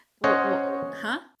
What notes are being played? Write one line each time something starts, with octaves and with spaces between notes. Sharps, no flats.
C#4 C5 C#5 D#5 F#5